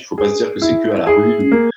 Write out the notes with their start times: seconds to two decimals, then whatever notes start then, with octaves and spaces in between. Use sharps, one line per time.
0.18 G#4
0.62 E4
1.07 G#4
1.52 A#3